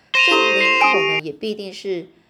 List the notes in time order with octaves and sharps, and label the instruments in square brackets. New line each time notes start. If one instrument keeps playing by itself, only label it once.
[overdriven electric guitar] C5 [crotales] A#6 D#7 F7
[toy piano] E4 G4 A4
[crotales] C7 F7
[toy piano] G#5 D#6 [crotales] D7
[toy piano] G4